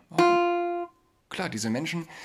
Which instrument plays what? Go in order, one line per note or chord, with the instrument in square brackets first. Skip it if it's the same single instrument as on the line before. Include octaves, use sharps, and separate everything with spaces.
[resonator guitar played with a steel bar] F4